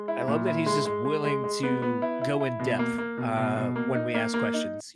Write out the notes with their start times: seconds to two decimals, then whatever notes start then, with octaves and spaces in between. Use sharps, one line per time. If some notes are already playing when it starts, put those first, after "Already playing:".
Already playing: G#3
0.08 E4
0.28 A#2
0.47 E4
0.66 G#3
0.85 G#3
1.05 G#3
1.24 G#3
1.44 G#3
1.63 B3
1.82 B3
2.02 E4
2.22 E4
2.41 E4
2.59 B2
2.79 A#3
2.98 A#3
3.17 B2
3.37 B2
3.57 B2
3.76 A#3
3.95 D#4
4.14 A#3
4.34 A#3
4.54 D#4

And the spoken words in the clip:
I love that he's just willing to go in depth uh, when we ask questions.